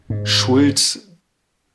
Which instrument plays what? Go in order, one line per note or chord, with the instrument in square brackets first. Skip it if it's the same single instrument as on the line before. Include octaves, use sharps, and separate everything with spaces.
[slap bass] G#2